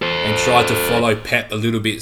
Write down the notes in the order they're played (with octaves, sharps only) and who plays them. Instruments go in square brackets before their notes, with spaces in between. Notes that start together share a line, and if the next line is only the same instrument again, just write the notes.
[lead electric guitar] A4 C5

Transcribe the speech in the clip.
and tried to follow Pep a little bit?